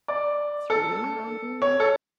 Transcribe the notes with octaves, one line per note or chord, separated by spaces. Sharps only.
D5
A4
C#5
A4